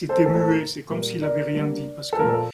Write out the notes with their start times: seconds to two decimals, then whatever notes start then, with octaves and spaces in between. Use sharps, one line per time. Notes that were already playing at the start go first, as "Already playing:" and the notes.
0.09 A4 C5
0.17 A#4
0.25 A2 F3 A#3 A4 C5
0.35 A4 C5
0.47 A#4
0.90 A#2 G3 A#3 A#4
1.22 A#4 D5
1.54 D3 G3 A#3
2.13 A4
2.19 A#2 F3 A#3 A#4
2.29 A4